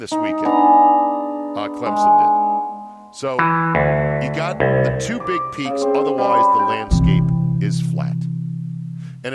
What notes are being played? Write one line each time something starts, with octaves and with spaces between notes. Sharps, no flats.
D#4
B3 D4 G#4 A#5
G#3
E3
D2
C2
D6
C#3
C4
G3
G5
C3 E3